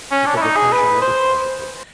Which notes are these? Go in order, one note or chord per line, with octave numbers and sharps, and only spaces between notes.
C#4
D4
E4
D#4
G#4
B4
C5